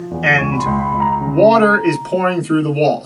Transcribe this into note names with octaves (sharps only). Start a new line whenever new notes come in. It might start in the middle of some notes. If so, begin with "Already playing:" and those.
Already playing: F3
E2
C#2 C#6
B5
C6
C#2
B5
C#2
A#5
C#3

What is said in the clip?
and water is pouring through the wall.